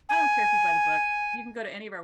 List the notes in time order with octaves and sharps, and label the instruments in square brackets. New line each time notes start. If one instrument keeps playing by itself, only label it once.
[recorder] G#5